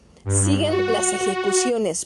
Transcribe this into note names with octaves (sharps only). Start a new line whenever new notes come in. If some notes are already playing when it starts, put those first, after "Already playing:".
G2
F#4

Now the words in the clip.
Siguen las ejecuciones.